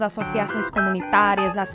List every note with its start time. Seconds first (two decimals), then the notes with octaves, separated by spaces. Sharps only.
0.21 D3 F#3 G5
0.49 E4 F4 G4 B4 C5
0.76 E5 G#5 E6 G6
1.00 D4 B4 G5
1.37 D5 G#5 A5 D#6
1.54 C#5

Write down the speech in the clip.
associações comunitárias, nas